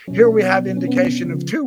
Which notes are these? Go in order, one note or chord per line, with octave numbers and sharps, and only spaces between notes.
B2 F#3 C#4
D4
B3
B2 F#3 B3
C#4
B3
C#3 F3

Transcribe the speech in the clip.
Here we have indication of two